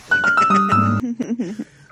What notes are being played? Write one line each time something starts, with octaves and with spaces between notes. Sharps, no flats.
F#6
F6
E6
G3 D#6
G#2 E6